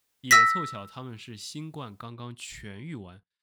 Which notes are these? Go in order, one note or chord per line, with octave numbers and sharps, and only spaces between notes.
E6 A#6 B6